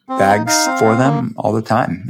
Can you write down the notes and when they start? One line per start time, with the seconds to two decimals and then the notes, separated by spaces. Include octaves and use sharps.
0.09 C4
0.28 D#4
0.46 D#4 F5
0.66 C4
0.84 C4
1.03 A#3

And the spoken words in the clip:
bags for them all the time.